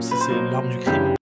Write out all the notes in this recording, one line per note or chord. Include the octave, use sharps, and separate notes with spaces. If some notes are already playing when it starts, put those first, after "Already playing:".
Already playing: A#2 F#3 A#3 C#4
B4
C5
B2 F#3 A#3
F#2 C#3 E3 A3 D4 G4